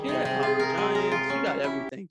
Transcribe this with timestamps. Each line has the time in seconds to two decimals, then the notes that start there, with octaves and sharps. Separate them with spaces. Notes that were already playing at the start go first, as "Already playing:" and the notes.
Already playing: D#3 G3 G#4
0.08 C3
0.25 C3
0.43 F4
0.59 A#4
0.78 G#3
0.95 A#4
1.11 F4
1.30 C#4
1.46 F#3 G4
1.64 E4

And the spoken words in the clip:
You yeah. got TalkinGiants. You got everything.